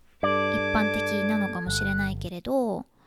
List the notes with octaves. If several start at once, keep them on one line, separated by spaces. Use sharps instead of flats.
G2 A4 D5 D6 G#6
G1 F#6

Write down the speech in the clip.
一般的なのかもしれないけれど